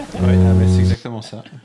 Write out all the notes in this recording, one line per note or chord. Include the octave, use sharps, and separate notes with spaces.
F#2